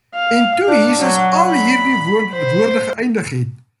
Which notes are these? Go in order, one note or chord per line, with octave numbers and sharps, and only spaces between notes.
F5
D4
F#3
B5
C5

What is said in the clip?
En toe Jesus al hierdie woorde, woorde geëindig het,